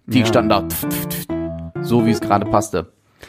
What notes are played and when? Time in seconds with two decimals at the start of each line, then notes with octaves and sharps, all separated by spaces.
0.25 F4
0.36 E2 E4
0.82 D3 F3 D4
1.29 E2 E4
1.75 D3 F3 F4
1.99 E4
2.08 G#4
2.14 F4
2.22 A2 E4
2.46 E4